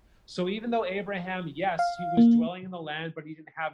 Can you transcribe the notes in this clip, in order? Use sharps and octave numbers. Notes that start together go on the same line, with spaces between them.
F5
A#3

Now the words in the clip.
So even though Abraham, yes, he was dwelling in the land, but he didn't have